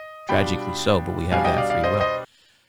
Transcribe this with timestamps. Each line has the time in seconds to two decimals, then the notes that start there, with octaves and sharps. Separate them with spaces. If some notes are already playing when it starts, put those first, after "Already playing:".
Already playing: D#5
0.29 B2 G3 D4 F4 G5 B5
1.32 B2 G3 D4 F5 G#5
1.45 D#5 G5
1.58 D5 F5
1.70 D5 F5
1.84 C5 D#5
2.00 C5 D#5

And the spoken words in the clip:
Tragically so, but we have that free will.